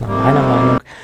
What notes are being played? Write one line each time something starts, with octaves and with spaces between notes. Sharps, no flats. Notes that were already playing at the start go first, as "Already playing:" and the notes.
F2 C3 D#3 G3 A#3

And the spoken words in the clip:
nach meiner Meinung